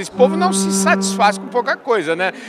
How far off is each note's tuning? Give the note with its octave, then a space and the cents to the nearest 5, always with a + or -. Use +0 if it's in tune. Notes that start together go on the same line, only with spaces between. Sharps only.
G3 -20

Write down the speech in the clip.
Esse povo não se satisfaz com pouca coisa, né?